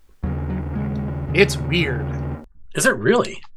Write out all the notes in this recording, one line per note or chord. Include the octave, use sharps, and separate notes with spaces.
D#2 C#3 F#3
F#3
D#2 C#3 G#3
D#2 C#3
D#2 C#3